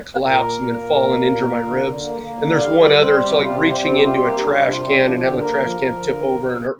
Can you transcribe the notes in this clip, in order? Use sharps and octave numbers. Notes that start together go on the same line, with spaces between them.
A#2 A#4
A#3
A#2
A#2
A#3
A#2
A#3
D3
D3
A#3
A#3
D3
D5
G3 F5
G3 D5
G3 C5
C3 G4
G3 F4
G3 C5
C3 C4
G4
G3 F4
A#3 G4
G3 D4
C3
D4
F4
G3
C4
F3 D4
D3 G4
A#3 A#4
F3
F3
D3
C3
C3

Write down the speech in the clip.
of collapse and then fall and injure my ribs. And there's one other, it's like reaching into a trash can and having the trash can tip over and hurt